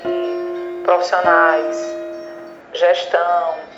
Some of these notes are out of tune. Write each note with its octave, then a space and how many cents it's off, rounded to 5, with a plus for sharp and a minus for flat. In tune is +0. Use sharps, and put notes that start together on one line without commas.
F4 +15 C#5 -30 E5 -5
F4 -45 D#5 +0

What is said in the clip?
profissionais, gestão,